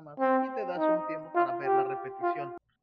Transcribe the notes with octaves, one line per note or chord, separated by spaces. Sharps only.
C4
D#4
F4
G4
F4